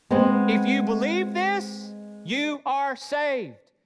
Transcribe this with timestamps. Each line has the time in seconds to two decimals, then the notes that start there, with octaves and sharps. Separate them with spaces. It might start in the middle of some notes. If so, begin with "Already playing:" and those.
0.11 G#3 B3 C4 C5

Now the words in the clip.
If you believe this, you are saved.